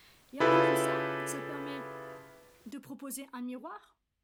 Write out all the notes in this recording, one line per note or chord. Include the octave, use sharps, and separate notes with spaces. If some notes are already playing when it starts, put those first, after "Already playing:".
C#3 E4 F4 G4 A4 B4